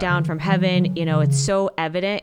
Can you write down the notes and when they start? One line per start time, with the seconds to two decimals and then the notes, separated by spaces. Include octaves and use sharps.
0.10 D3
0.22 E3
0.52 F#3
0.75 D3
0.82 E3
1.11 C#3